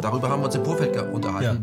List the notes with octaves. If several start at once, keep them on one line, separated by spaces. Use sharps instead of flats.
A2 A4
B4
G3 B3
C5
A4
A2 G4
B4
G3 B3
C5
D3
B5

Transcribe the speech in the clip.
darüber haben wir uns im Vorfeld unterhalten.